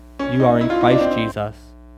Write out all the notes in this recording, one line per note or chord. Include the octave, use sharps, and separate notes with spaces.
C#4
D#4
E4
F4
D#4
D4
C4